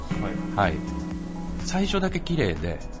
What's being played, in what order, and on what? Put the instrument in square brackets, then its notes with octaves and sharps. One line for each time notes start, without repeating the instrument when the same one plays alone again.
[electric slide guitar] F3 G3 C#4 D#4